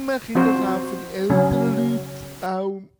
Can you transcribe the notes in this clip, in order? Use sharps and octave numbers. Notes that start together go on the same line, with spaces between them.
F3 C4 F#4 C5
C#3 F#3 C#4